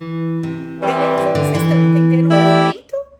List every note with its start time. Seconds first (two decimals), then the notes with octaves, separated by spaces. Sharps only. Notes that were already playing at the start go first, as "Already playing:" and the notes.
Already playing: E3
0.43 C3
0.79 E3 G3 C4 G4
1.18 D3
1.35 D3
1.55 E3
2.28 A3 E4 G4 D5